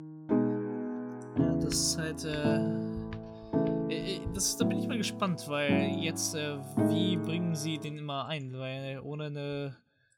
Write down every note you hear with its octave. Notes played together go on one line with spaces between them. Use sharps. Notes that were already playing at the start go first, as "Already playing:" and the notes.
Already playing: D#3
B2 G#3 D#4
E2 C#3 E3
A2 E3 A3 E4
C#3 E3 A3
A2 F#3 B3 E4
G#2 F#3 C#4 E4
A2 G#3 D#4